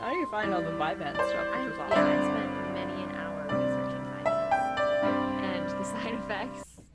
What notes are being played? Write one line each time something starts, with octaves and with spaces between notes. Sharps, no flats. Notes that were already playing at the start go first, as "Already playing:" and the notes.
Already playing: C6
E2 E3 G3 D5
D5
C5
E5
G1 G2 D3 C4 D5
D2 C3 G3 C4 D5
E5
G5
D5
G2 G3 C4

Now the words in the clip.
I you find all the Vyvanse stuff, which I, was awesome. Yeah, I spent many an hour researching Vyvanse and the side effects.